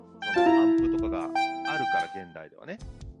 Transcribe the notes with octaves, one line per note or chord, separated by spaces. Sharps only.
G5
F4 A5
E4 A#5
G5
G5